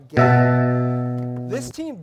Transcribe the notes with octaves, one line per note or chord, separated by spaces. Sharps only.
B2 E5 A5